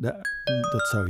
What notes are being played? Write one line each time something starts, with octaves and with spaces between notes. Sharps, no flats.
G#6
D5
D#6
F6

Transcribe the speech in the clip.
dat zou